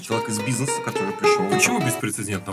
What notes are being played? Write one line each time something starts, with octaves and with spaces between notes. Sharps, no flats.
A#4
B4
A#4
A4
G#4
F#4
E4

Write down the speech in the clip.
Человек из бизнеса, который пришел... Почему беспрецедентно?